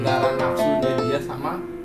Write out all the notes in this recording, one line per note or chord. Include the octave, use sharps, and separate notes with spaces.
F4
C5
F2
A3
C4
A4